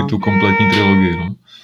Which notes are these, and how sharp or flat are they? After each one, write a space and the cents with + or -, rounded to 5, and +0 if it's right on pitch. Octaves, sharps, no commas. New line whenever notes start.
A#4 -25